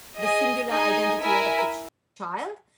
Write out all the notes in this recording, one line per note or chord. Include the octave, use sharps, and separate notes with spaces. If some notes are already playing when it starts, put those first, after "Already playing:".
G#4 D#5 G#5
D#4 G#4 D#5 G#5
E4 A#4 E5 G#5